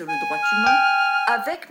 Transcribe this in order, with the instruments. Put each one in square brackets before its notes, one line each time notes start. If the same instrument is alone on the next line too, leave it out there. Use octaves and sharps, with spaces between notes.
[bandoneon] G#5
[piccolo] F6
[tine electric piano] G5